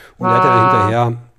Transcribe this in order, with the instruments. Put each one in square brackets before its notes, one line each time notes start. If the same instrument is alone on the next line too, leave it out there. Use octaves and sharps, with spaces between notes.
[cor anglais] F#3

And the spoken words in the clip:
Und er hat ja dann hinterher